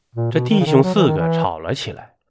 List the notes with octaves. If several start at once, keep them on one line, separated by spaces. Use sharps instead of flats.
A#2
B2
D#3
C#3
D#3
F#3
E3
D#3
E3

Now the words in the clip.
这弟兄四个吵了起来。